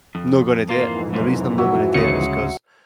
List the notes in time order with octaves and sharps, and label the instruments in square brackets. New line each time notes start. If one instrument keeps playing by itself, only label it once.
[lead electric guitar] F2
[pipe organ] F2 G#2 E3 [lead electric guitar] A#3 F4
[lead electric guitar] F#2 C3
[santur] F#3 E5
[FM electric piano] D2 C#7 [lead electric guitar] C#3 G#3